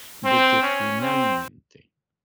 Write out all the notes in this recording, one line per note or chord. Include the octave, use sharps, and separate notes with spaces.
C4
C#4
C4